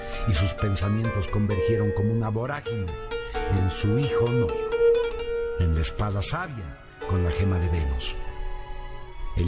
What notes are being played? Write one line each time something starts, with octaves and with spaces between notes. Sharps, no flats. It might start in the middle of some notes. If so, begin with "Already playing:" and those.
Already playing: A#3 D4 G4
D#5 F5
D5 E5
D#5 F5
C#5 D#5
C5 D5
D5
B4 C#5
A#4 C5
A#4
A4
A#4
A#3 D#4 F#4 A4 A#4
A4
A#4
A#4
A#4
A4
A#4
B4
A#4
A4
A#4
B3 D4 G4 A4